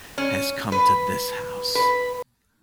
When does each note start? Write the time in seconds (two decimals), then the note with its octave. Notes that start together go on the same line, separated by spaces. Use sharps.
0.18 C#4
0.72 B4
1.75 B4